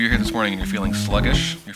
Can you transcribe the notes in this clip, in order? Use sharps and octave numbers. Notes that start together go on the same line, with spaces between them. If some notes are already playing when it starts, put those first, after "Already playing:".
G2 G#3
E4
G3
G#2
F#1 C3
E3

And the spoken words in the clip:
you're here this morning and you're feeling sluggish, you're